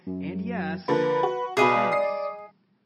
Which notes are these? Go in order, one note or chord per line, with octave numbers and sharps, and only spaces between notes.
F#2
D3 F3 A#3 B4
F#4
B1 B2 G#4 D5 D#5 B5
D#6 C7